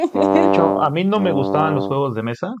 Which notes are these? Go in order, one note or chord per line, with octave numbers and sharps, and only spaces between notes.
G2
G2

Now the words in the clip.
De hecho, a mí no me gustaban los juegos de mesa